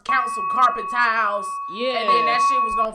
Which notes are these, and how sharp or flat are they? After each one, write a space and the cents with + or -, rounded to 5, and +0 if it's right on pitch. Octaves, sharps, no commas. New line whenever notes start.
C#6 +20
C#6 +10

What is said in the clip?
count some carpet tiles. Yeah. And then that shit was gonna